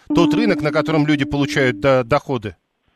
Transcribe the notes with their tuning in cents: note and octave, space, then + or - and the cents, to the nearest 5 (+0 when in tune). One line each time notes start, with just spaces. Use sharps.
D4 +20